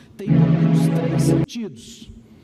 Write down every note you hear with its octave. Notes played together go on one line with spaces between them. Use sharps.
D#2 C#3 E3